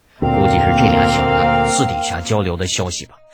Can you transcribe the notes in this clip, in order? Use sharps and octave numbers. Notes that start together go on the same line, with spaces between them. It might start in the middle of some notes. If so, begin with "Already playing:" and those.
D2 A#2 A#3 C4 F5 G5